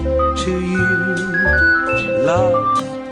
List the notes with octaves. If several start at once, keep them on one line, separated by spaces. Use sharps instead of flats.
C5
D#6
F#6
G#6
F#6
E6
E7
C5
D6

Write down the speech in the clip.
to you. Love